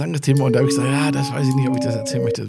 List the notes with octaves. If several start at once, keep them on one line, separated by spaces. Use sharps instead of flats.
A4
C#4
C#4
G#5
C4
D5
C#5
A#4